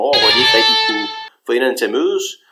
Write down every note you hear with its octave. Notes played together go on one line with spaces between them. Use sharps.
G#4
A#4
D5
A4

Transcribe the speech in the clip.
år, hvor de ikke rigtig kunne få enderne til at mødes,